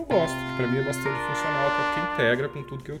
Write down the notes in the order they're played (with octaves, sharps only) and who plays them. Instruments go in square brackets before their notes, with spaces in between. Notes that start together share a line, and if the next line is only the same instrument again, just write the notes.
[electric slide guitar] C3 [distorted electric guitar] F4
[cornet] D4 [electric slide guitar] A#4